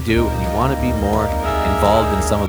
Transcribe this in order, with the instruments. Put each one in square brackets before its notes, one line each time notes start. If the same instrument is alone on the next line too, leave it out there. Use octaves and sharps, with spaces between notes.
[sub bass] C#2 [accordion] G3 A#3 D#4
[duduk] G#4 [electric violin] A#4 E5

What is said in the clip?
do and you want to be more involved in some of